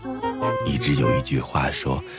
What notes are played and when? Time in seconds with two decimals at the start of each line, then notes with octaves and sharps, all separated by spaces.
0.05 C4
0.23 C4 A#4
0.42 A#2 D#4 A4 C5
0.60 A#2
0.79 F#4
0.98 C4
1.05 C5